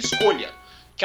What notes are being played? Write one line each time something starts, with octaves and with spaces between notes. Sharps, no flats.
C#6
G5
F#5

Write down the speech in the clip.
escolha. Que